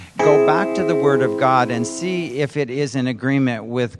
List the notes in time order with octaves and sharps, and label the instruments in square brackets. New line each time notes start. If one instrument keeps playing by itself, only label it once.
[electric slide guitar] C4 E4 [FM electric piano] G#4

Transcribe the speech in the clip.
go back to the Word of God and see if it is in agreement with